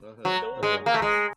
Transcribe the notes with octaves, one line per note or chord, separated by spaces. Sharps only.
F#3
G#3
A#3
A3
G#3